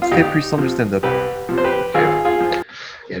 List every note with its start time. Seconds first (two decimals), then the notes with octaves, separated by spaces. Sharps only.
0.02 F4
0.11 D2 D#4 G4
0.58 C3 F3
1.03 C2 G4 B4
1.49 C3 F3
1.58 C5
1.64 G4 B4
1.94 G#1 F4 G#4
2.25 F4 G#4
2.41 F3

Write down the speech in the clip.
très puissants du stand-up. Ok. Eh